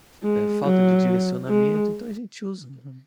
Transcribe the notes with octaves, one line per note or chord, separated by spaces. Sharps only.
G#3
F#3
G#3